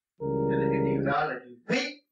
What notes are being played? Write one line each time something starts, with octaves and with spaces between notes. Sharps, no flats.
C#2 C#3 E3 G3 A#4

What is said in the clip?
Cho nên cái điều đó là điều quý.